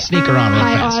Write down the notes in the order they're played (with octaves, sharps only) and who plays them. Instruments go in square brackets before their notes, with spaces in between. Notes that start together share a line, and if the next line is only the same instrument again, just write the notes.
[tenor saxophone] C#4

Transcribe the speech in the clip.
to sneak her on real Hi, fast.